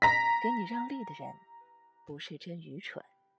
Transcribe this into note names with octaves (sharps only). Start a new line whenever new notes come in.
A#5 A#6 B6